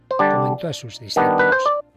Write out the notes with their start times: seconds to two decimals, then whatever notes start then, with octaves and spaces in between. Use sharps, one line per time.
0.11 C5
0.19 D3 G3 D4 D5
1.16 D#3 G3 B3 D4
1.39 B4
1.52 C5
1.66 D5